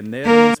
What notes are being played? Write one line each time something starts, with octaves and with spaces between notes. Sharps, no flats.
A#3 A#4